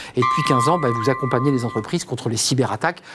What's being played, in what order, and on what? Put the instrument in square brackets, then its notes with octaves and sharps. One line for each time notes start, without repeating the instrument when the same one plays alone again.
[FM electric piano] C6 D6 B6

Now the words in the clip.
Et depuis 15 ans, bah, vous accompagnez les entreprises contre les cyberattaques.